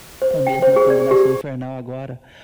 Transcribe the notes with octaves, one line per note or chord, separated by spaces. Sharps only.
C5
G5
C5
G#4
D5
G4